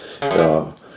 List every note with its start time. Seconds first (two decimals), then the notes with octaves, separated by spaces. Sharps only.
0.22 C#3
0.31 F#2
0.38 A#2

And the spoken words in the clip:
ja,